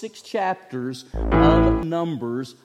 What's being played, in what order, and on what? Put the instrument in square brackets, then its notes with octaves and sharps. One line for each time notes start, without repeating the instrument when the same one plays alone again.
[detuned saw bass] A1
[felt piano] A2 E3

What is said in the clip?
six chapters of Numbers